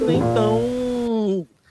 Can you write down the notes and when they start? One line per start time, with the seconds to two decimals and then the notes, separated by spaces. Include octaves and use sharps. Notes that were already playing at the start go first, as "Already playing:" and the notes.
0.01 A3
0.07 E3
0.14 E2
0.20 A#2